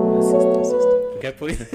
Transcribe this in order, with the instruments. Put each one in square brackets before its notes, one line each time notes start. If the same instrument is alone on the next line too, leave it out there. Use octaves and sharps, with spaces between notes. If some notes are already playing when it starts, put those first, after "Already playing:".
Already playing: [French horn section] B2 F#3 A3
C#5
B4